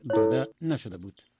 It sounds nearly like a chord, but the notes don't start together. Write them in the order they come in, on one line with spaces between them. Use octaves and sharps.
C#5 E4 A4